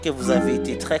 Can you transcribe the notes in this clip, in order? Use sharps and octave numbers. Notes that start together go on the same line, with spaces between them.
G3
E4
F#3
C#4
G#4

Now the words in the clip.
que vous avez été très